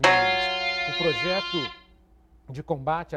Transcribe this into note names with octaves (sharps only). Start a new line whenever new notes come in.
F#3 F4